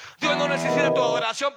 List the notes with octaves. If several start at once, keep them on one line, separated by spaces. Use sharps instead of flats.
E2 F#3 E5 B5
C3 D#3 E3 D#5 F#5 B5